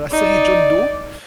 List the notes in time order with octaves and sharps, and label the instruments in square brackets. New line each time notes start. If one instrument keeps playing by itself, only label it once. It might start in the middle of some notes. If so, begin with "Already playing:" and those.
[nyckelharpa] D#4 [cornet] D5